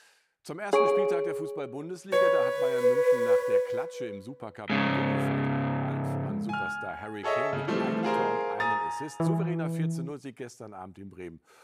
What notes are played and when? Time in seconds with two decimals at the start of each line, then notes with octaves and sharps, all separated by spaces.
0.73 G#4 C#5 C#6 D7
2.12 B4 C#5
4.70 G#2 C#3
6.49 G#5 F6
7.23 G#4 A4 C#5 D#5 E5
7.53 C#3
7.67 E3 F3 G3 A3 C4
8.03 F4 G#4 A#4 C5
8.60 G#5 A#5 D#6 A6
9.20 E3